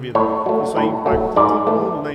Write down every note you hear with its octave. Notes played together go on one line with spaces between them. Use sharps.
A2 C#5
F#3 A3
A2
F#3 A3
G#2 D5
E3 A3